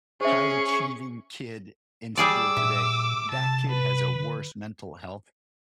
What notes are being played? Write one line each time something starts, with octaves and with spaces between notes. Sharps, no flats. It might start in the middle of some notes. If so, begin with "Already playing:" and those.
C#4 G#4 C5 E5 C#6
G3 G#4 D5 D6 E6
A#2 E5
C3 A5
B4
D3